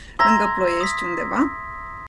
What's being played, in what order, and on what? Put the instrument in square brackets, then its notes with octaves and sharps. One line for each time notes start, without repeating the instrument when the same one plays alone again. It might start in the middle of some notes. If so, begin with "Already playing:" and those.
[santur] E5 A#5 [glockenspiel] C6 G#6 A#6
[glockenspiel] D#6 B6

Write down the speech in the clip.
lângă Ploiești undeva,